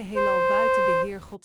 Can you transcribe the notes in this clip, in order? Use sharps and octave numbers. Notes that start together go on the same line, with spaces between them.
C5